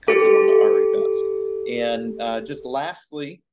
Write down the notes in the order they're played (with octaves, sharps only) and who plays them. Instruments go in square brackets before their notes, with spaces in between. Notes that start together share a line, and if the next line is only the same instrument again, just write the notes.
[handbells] G4 A4